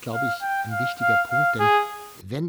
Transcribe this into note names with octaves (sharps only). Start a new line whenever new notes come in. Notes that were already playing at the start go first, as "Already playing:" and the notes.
F5
G5
F5
F5
F5
G#4